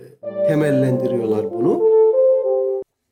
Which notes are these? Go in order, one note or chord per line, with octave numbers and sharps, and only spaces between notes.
A2 G3 D5
D5
C5
A4
F4
A4
C5
G4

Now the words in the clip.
temellendiriyorlar bunu?